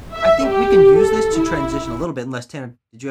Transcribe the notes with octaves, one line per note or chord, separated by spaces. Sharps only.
E5
G4
A4
E4